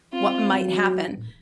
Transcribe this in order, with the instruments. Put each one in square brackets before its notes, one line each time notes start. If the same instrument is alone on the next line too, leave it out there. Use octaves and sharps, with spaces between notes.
[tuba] C4 [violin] F4
[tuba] F#3